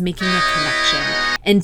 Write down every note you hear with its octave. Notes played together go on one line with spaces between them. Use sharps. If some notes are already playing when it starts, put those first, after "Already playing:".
B3 E4 G4 C#5 D#5
G#3 B3 D#4 F#4